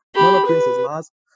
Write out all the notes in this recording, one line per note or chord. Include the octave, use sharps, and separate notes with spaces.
G4 B5
B4